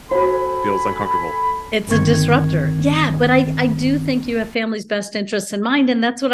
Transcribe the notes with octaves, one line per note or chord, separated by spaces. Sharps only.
F#4 A4 C5 G#5 B5
G1 D#3 C4 C#6 G#6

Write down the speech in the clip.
feels uncomfortable it's a disruptor. Yeah. But i i do think you have family's best interests in mind and that's what